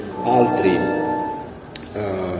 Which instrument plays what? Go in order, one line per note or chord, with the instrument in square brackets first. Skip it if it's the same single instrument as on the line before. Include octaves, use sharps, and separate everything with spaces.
[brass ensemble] B1 D4 A#4 A5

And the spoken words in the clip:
altri eh,